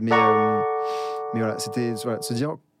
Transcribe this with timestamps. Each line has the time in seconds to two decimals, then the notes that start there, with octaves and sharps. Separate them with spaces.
0.11 A4 D5 F#5 A#5 C#6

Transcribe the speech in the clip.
Mais voilà, c'était se dire